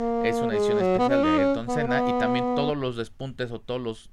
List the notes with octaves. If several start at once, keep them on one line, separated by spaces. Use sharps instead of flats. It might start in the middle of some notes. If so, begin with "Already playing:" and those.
Already playing: A#3
G#3
F#3
B3
C#4
D#4
C#4
B3
A#3
B3